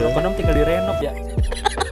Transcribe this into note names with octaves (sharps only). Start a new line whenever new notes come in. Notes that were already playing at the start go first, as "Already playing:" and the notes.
Already playing: E5
E5